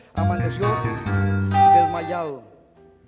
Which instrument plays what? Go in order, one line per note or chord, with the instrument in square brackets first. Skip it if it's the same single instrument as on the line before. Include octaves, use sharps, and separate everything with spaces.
[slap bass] G2 [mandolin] A#3
[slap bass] A#2
[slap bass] A#2 [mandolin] D#4 F#4 A#4
[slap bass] A2
[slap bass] G2 [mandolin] A#3
[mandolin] D#4 G4
D4